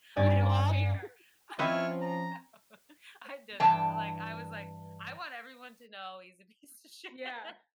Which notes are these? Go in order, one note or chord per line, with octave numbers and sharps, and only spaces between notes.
G2 C#4 D5 G#5
F3 C4 C#4 E4 F4 B4 C#5 D#5
A#5
G2 E3 G5 A5